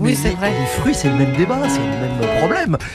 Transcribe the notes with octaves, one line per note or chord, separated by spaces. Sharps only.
F#3
B3 F#4 A4
F#3
C#4 G#4
E2
C#3 F#3 C#4
F#3
A3 E4 G#4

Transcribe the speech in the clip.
Oui, mais c'est les, vrai. les fruits, c'est le même débat, c'est le même problème.